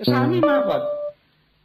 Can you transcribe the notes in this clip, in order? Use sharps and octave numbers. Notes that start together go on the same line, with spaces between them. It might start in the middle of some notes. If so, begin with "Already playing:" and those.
B2
D5